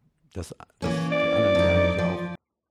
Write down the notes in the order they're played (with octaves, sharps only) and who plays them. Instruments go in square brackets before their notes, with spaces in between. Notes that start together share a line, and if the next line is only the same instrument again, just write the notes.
[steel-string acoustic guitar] E3 A#3 C#4
[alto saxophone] D5
[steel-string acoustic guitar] F2 D#4
F3